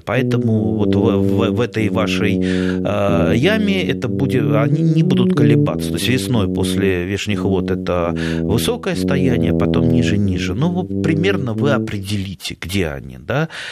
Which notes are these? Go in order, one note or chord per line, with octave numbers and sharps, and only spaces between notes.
B2
A2
G2
F#2
E2
F#2
G2
D3
E3
F#3
D3
E2
G2
F#2
F#2
E2
F#2
E2
F#2
G2
G2
A2